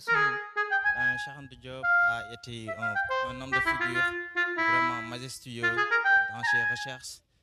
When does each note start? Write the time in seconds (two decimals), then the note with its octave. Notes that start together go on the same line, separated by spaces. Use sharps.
0.08 A#4
0.15 G#4
0.56 G#4
0.71 G5
0.85 G#5
0.99 G#5
1.83 F5
2.68 E5
2.82 F5
2.95 G5
3.10 C5
3.52 G4
3.66 E4
3.80 F4
3.94 F4
4.36 F4
4.57 E4
5.63 F4
5.77 G#4
5.91 A#4
6.05 G5
6.43 A#5
6.47 G#5